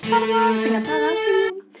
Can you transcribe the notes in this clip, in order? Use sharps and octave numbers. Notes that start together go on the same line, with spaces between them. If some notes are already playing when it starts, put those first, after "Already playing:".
A3
A4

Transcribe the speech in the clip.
Starbucks, encantada, qué bien.